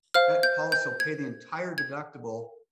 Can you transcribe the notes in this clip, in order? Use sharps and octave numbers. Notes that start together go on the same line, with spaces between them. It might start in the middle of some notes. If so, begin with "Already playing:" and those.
C5 F5 F6
G6
G6
G#6
G#6